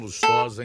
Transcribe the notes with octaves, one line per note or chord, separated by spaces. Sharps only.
A4